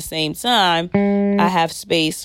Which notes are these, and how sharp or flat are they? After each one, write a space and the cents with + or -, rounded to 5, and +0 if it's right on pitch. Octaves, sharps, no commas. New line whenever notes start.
G3 +45